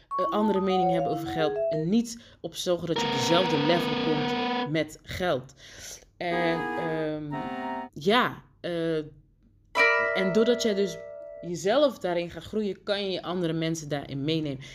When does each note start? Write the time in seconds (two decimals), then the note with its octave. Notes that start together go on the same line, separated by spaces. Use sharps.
0.11 C#6
0.26 E4
0.40 A5
0.56 D#6
0.70 F#5
0.82 C#5
1.00 F5
1.13 E4
1.26 F#5
1.39 G#4
1.56 E5
1.73 A#4
2.96 B3 A#4
6.30 A#3 B3 D#4 E4 G#4
7.32 C3 A3 B3 C4 A#5
9.75 A#4 D5 E5 B5